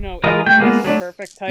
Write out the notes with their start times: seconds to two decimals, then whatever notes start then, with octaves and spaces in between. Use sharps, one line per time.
0.24 E3 G#3 F4 A#4 D#5
0.46 A3 G5
0.59 G#3 A#3 B3 F4
0.84 F#3 A3 D4